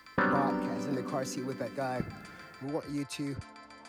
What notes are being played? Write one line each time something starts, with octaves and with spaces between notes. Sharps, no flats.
F#3 G3 B3 C4 D4 C#5